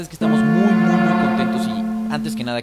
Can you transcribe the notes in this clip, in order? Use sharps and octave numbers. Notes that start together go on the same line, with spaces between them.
F#3 A3 F4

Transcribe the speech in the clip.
es que estamos muy, muy, muy contentos y antes que nada